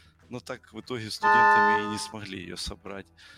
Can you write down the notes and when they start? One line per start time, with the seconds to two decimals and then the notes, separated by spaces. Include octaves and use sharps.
1.23 G#3 A5